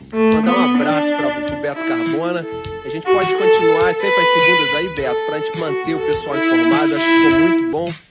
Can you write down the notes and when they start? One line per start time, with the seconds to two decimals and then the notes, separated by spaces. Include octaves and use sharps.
0.13 A3
0.46 B3
0.78 D4
1.75 E4
2.41 A4
3.06 F#4
3.38 A4
4.04 B4
5.01 A4
5.66 F#4
5.98 A4
6.32 E4
6.96 E4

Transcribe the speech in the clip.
Mandar um abraço para o Beto Carbona. A gente pode continuar sempre às segundas aí, Beto, pra gente manter o pessoal informado. Acho que ficou muito bom.